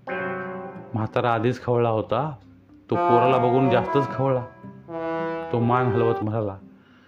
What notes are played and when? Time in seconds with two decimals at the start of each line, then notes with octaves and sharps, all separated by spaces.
0.07 G2 F#3 C4
2.93 F3
3.22 A#3
3.62 F#3
3.87 E4
4.89 E3
5.58 G4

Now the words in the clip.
म्हातारा आधीच खवळला होता. तो पोराला बघून जास्तच खवळला. तो मान हलवत म्हणाला